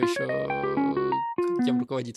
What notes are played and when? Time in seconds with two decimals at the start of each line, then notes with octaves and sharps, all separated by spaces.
0.03 F4
0.16 C#5
0.29 D#5
0.50 G5
0.63 G4
0.77 C#4
0.97 F#4
1.12 A#5
1.38 F4
1.59 B3